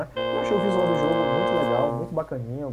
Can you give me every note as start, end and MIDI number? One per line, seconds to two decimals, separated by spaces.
0.17 2.21 46
0.17 1.88 72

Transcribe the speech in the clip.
é? Eu achei o visual do jogo muito legal, muito bacaninha.